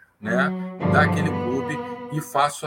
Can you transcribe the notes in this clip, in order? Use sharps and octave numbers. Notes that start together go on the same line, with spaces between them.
F#3
E2 G2 B2 D3 F3
B3